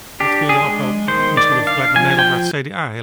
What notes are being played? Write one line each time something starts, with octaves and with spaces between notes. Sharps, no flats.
D4 G4
G#4
G#3
D#3 C5
D5
D4
F5
F3 G#5
G#5
G5